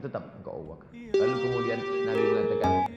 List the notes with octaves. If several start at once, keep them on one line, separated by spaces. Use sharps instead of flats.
G4
G#4 A#4
F#2 G#5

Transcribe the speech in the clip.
tetap engkau Abu Bakar. Lalu kemudian Nabi mengatakan